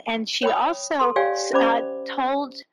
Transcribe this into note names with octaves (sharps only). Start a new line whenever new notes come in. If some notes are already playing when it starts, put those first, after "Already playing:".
C#5 G5 B5 D#6
A4 C6
G4 C#5 D5 F5 G5 G#5
C#4 C5 D5 B5 D6